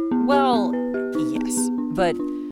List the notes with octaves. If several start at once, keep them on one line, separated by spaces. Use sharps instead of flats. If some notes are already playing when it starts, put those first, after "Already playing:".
Already playing: E4
B3
G4
B3
B4
G4
D#4
B3
B3
D4
F4
D4